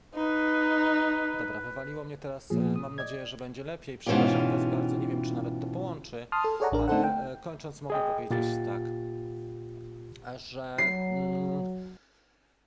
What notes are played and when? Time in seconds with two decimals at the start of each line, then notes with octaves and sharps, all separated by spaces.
0.15 D#4 B4
2.50 A#2 F3 G#4
2.76 D#6
2.98 D5 D#5 G#6
4.06 G#2 B2 E3 C#4 F4 G4
6.32 A5 C6 D#6 F6
6.44 A4
6.60 G#4 A4 C#5 D5 F#5 A#5
6.72 A1 D4 A#4
6.88 A3 C4 D#4 A4 C5 F#5
7.04 G5
7.90 G#4 D#5 G5
8.30 A#2 F4 G4 A6
10.78 F#3 C7